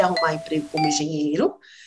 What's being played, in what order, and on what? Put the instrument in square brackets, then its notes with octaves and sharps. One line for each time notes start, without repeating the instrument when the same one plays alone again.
[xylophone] E5
G5
F#5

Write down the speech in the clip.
arrumar emprego como engenheiro,